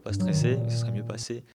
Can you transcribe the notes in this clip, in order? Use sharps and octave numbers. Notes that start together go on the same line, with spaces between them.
G2
F#3
D#3
A#2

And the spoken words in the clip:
pas stressé, ça serait mieux passé.